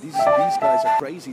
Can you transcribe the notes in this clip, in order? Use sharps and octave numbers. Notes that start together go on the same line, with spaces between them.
E5 G5
D5
A5
G5
E5 A5
A5